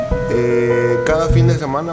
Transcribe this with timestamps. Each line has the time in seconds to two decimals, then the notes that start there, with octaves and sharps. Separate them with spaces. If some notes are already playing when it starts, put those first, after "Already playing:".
Already playing: D#5 E5
0.11 C#3 B4
0.31 A#4
0.50 A#4
0.70 B4
0.90 B4
1.09 C#3 A#4
1.29 B2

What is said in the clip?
Eh, cada fin de semana,